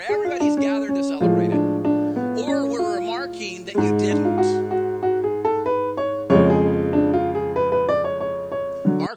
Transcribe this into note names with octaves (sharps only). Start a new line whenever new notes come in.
G#4
F4
D4
C#4
C#4
A2 F3 G#3 F4
D4
D4
B3
C#4
F4
G#2 G#3
D4
F4
F#4
F#4
F#4
G#4
A4
B4
C#5
F2 C#3 F3 G#3 C#5
G#4
D4
F4
G#4
B4
B4
D5
C#5
C#5
C#5
D3 F#3